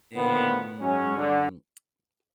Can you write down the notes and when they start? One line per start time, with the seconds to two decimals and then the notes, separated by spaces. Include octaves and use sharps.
0.13 B2 D3 D#3 F3 B3
0.78 F#2 F#3 G#3 C#4
1.16 D3